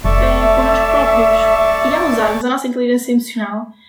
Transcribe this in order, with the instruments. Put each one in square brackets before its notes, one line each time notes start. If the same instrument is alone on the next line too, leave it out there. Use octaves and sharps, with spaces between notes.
[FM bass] F1 [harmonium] A3 [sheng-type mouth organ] D5 A5 C#6 [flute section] E5 E6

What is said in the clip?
uh, connosco próprios. E ao usarmos a nossa inteligência emocional,